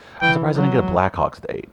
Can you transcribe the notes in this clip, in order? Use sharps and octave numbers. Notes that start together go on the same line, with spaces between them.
E3 G5
F#3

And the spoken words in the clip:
I'm surprised they didn't get a Blackhawks date.